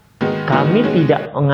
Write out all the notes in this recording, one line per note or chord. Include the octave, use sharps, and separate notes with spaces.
D#3 G#3 B3 D#4 F#4
D#3 G#3 B3 D#4 F#4
B2 G#3 C#4 F#4